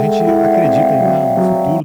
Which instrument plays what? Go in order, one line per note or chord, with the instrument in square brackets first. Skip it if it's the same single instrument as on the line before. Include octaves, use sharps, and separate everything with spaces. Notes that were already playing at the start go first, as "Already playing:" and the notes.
Already playing: [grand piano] G#3 A4 [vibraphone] E5 F#5 G5
[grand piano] E4 [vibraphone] E5 F#5
[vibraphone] D5 E5
[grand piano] C4
[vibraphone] F5 G5
[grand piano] F#3
F#3